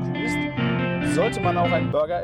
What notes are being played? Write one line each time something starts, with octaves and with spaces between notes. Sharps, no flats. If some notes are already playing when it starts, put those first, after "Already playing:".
Already playing: C3 F3
D4
C3 F3 A#3
C4
D4
G4
A#2 F3 F4
C4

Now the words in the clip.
Kuh isst, sollte man auch einen Burger